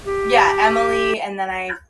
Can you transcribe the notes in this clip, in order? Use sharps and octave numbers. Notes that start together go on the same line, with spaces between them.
G4